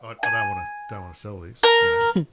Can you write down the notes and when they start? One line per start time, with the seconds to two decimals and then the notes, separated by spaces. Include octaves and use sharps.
0.23 G#5
1.63 A#4